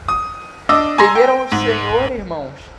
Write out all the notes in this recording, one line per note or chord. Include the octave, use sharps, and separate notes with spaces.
D#6
D4 D#5 D6 E6
G#5 A#5 C6 A#6
G5
G#2